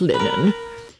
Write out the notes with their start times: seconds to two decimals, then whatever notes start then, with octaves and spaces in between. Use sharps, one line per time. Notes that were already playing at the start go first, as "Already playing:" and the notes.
0.14 B4
0.19 A#4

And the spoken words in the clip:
linen.